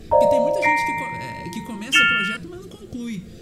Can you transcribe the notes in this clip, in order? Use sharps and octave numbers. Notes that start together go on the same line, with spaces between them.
C5 D5 D#5 F5 A#5
A#5 A#6 C7 D7
F6 A6 C#7 E7 F7 G7